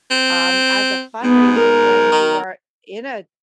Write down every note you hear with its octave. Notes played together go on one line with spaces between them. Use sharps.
C4
G#2 B3
A#4
D#3